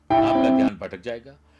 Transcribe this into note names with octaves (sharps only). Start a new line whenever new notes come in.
E4 G5
C4